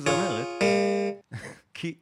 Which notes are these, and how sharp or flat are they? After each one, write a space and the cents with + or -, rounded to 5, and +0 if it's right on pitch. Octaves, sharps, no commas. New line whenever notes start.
F4 +0 G#4 +0 C#5 +0
G3 +40 A#3 -25